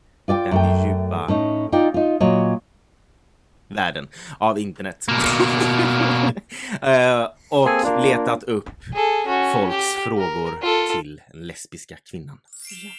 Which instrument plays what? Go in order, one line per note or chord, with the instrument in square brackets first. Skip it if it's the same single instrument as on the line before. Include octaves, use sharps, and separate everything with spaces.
[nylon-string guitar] F4 D5 E5 G5
F#2 A3 G5
A2 C#4 D#4
D#4 F4 D5 G5
D#4 F4
A#2 F#3 C#5 D#5
[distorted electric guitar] B2 A#3
[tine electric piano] A#3 C4 G#4 A4 G#5
A#3 D4 F4
[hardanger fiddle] G#4 A4
C#4 F#4
G4
A#4
F4 A4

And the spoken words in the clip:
den djupa världen av internet. eh, och letat upp folks frågor till den lesbiska kvinnan.